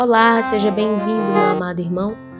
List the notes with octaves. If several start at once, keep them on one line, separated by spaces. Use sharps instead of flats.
C5
C4
F3
G#3
F4
D#3
G#4